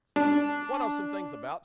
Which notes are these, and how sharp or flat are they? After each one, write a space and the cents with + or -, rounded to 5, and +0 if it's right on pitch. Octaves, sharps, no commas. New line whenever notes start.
D4 -10